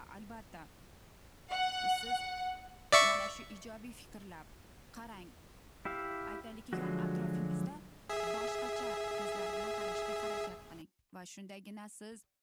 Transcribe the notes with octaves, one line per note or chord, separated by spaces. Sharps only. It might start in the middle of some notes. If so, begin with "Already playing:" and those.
F#5
D5 E5 C#6
E4 G4 E5 F5
D3 F3 F#3 G#3 F#4
G#4 E5